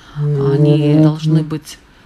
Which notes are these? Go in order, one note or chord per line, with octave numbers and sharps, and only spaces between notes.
D3
C#3
D3
D3
D#3
D#3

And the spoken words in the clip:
Они должны быть